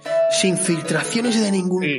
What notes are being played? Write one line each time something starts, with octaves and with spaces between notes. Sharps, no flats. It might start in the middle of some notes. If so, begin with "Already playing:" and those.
E3 D5 E5
A#3
E3 C#5 D#5
B4 C#5
A#3
A4 B4
G2 G4 A4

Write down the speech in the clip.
sin filtraciones de ningún Sí.